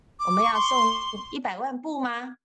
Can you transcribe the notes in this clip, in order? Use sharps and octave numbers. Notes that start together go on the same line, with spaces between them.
D6
C#6
C6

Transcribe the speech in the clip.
我们要诵一百万部吗？